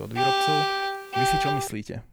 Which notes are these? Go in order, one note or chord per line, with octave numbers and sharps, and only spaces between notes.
G4
G4